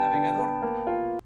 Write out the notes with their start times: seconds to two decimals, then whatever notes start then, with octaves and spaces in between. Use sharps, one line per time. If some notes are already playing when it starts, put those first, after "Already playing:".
Already playing: D3 G3 B3 G5 A5
0.14 D3
0.38 B3
0.62 A#3
0.87 F4